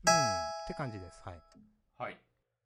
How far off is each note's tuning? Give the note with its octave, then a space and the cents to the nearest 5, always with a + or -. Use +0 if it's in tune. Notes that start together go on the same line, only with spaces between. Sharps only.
E5 +0 G#5 +0